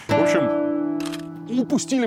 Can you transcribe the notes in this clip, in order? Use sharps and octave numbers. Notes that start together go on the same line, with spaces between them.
E3 D4